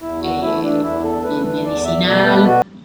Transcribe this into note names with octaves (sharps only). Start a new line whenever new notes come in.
E2 E4
F#4
E3 A3 E4
D4
E2 E4
A4
E3 A3 B4
E2 D5
E5
B2 A3 D5
B4
F#4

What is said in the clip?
eh, medicinal